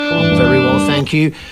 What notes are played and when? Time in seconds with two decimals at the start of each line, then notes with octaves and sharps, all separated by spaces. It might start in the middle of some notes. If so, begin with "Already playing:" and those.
Already playing: D4
0.11 E3
0.31 G2
0.51 A#3
0.72 G2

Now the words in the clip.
I'm very well, thank you.